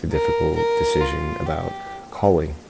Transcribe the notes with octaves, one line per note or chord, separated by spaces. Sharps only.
A#4
A#4
F4
G4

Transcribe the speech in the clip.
the difficult decision about calling